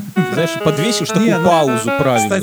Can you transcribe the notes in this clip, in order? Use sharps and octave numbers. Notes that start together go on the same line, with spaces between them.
F#4
E4
G#3
G#3
A3
A#4
E4
A3
C#4
G5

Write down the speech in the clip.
И, знаешь, подвесишь такую Не, ну, паузу правильную.